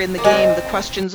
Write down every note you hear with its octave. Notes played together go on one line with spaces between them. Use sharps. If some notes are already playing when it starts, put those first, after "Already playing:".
A#3
G#3
C4